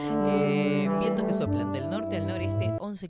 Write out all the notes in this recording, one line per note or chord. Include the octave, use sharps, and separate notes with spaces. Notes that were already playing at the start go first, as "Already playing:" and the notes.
Already playing: D3
A3
G3
D3
E3
A3
G2 D4
E4
G2
A2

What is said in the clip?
Eh, vientos que soplan del norte al noreste, 11